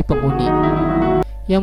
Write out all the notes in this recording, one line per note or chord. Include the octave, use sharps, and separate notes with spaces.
D#2 G#4
F#4
D#3 F#3
D#4
E1 E4
E4
D#2 D#3 F#3 F#4
F#4